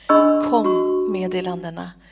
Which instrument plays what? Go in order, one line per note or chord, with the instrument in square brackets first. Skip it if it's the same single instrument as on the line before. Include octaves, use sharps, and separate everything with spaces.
[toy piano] D4 G#4 D#5 B5 C#6 E6
F#4 C#6